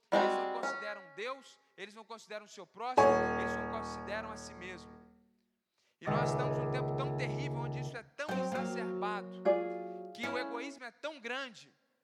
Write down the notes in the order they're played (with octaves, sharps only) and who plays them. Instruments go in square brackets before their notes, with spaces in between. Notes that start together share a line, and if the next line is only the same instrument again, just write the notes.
[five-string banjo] G3 G#3 C4 F#4
C#4
[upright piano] D#1 C#5 G#5
[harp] D#1 C#2 D#4 D6 A6 A#6
[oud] F#3 C4 [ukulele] G5
[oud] F#3 A#3
[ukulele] F4 G#4 D5
[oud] C#4 E4